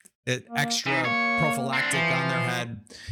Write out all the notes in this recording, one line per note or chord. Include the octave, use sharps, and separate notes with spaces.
A#3
E3 D#4
A#3 C#5
C4 D4
E3 F3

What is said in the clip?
extra prophylactic on their head